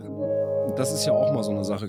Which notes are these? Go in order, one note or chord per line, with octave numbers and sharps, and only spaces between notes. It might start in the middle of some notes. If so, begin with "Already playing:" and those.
Already playing: G#2 D#3 G#3
C#5
C#5
D#5
C#5